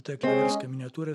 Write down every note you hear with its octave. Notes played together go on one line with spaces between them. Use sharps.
G#3 C4 C#4 G#4 D#5